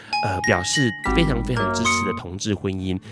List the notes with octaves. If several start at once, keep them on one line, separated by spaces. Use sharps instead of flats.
G#5
A#6
A#6 F#7
G#1 G3 B6
F#2 A#3
C6 D#6 C#7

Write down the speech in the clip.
呃，表示非常非常支持的同志婚姻。